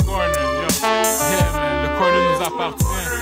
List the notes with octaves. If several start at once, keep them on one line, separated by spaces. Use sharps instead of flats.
D5
A3
D4
D4
C5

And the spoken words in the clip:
corner. Yo. Yeah man, le corner nous appartient.